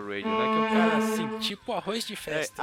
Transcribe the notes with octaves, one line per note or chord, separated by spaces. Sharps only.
A3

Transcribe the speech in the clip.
Radio, né? Que é um cara assim, Tipo arroz de é, festa.